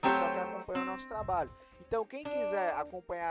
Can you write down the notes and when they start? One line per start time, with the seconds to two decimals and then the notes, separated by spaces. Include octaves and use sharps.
0.03 F#3 A3 C4 G4 C5 C#5
0.75 C4
2.25 D4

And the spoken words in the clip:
pessoal que acompanha o nosso trabalho. Então, quem quiser acompanhar